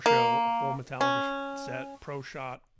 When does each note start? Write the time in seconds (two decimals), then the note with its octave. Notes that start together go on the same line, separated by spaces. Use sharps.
0.06 A#3
1.01 C#4